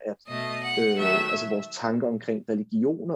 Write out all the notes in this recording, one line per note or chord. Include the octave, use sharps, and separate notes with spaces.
B2 A3 D#5
F#5
D#3 F#3 A3 E5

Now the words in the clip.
at øh, altså vores tanker omkring religioner